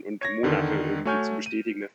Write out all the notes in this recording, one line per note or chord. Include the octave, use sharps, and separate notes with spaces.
C#5 G#6 A#6
E2 D3 D#3
A3 F#4 C#5 G#5 F6 G6
D#7